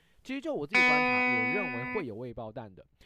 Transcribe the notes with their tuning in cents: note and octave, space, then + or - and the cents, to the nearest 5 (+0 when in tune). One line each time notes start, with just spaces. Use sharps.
B3 +20